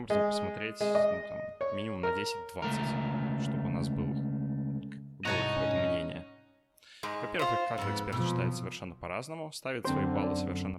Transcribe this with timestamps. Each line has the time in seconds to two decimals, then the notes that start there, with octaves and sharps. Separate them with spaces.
0.10 G#3
0.81 G#3
0.95 D#5
1.61 C#5
2.03 A#4
2.62 C#2 A3 A#4
5.25 C2 G#2 E4 F#4 C#5 D#5 A5 A#5
5.56 C#4
7.03 G#2 G#3
7.39 F4 C5
7.78 F2 G#2 B3
8.12 F2 B2 F3
9.85 F#2 D3 C4 C5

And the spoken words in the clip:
образом посмотреть ну, там, минимум на 10-20, чтобы у нас был, было какое-то мнение. Во-первых, каждый эксперт считает совершенно по-разному, ставит свои баллы совершенно